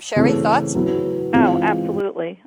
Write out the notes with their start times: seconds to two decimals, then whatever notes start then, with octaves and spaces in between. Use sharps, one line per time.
0.16 C#3 E3 A3 C4
0.75 F#3 B3 E4
1.32 E3 G#3 C4 F4